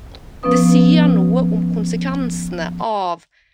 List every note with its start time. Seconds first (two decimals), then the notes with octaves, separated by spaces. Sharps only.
0.43 F3 B3 C#4 B4 D#6